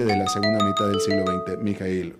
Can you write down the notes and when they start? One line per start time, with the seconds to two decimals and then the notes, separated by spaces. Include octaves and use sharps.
0.09 F#5
0.27 D#6
0.43 E5
0.60 D#6
0.77 D#6
0.94 A4
1.10 E5
1.27 D#6